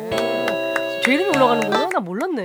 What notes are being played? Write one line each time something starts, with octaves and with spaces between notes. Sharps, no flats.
C3 E4 C#5
D3 A3 D#4
G4 A4